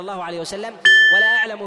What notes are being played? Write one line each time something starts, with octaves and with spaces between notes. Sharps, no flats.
A6 G7